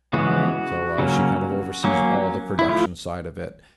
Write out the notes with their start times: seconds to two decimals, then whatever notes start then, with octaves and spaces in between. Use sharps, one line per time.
0.13 C#3 E3 G#3 B3 F#4
0.98 C#3 F#3 A#3 C#4
1.84 F#3 A#3 C#4
2.59 E4
2.69 F3 A3 F4